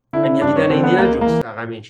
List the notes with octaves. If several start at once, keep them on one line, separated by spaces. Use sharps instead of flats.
D3 E4
G2 D4
C#4
D3 C4
B3
C#2 A#3
A#3
E3